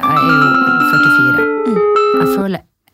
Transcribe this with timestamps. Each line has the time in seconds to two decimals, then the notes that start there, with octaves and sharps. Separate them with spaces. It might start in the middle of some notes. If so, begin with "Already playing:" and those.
0.03 C4 D6
0.17 E6
0.23 C4
0.29 F6
0.42 F4 E6
0.55 E6
0.61 B3
0.67 F6
0.80 D4 E6
0.93 F6
1.00 D4
1.06 F6
1.19 D4
1.38 A4
1.57 G#4
1.76 G#4
1.95 G#4 E6
2.14 C4